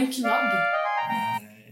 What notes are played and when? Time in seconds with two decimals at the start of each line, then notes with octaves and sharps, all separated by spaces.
0.24 D5 F5
0.73 D#5 G5
0.85 G#5 C6
0.97 G5 A#5
1.09 G5 A#5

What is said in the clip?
en knagg? Nej.